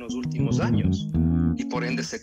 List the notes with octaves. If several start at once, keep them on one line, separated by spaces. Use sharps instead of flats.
B3
D#3
C#3 G#3
B2 D#3
A#2
G#2 D#3
F#2 G#3
D#3
E2 A#3
C#4
A#3
C#4
E3
A#3